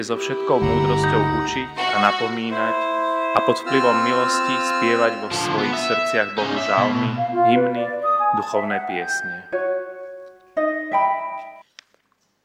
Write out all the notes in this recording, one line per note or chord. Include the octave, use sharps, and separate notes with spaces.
E4 G4
G1 D2 F#5 A#5
D#4
F#4
E4 C5
C4 F4 E6 F6
D3 F3
B3
E5
C#4 D#4
E5
B2
F5
F4
B4
D5
D#6
G#5
A5
E5
F#5
G5
G6
F#4 C#5
D#4 D#5
E5 G5 B5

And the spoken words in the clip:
so všetkou múdrosťou učiť a napomínať a pod vplyvom milosti spievať vo svojich srdciach Bohu žalmy, hymny, duchovné piesne.